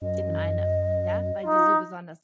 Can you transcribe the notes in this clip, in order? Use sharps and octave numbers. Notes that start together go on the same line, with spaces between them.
F#2 D#5
D#4 F4